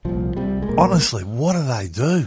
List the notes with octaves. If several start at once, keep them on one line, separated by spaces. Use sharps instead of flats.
C2 A#2 F3
C2 C3 G3
G#3
A#1 A#2 A#3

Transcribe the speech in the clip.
honestly, what do they do?